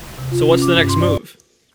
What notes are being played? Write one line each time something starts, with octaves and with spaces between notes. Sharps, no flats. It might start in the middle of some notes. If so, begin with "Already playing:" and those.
C3
F4
C#4
D6
G2
C6
D5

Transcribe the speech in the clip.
So, what's the next move?